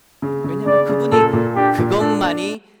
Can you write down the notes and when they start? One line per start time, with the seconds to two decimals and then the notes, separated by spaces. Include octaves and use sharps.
0.22 C#3
0.44 C#3
0.66 C#3 D5
0.89 C#3
1.12 A#2 A4
1.33 A#2
1.56 D4 G4
1.78 A#2
2.00 D4 A4
2.23 D4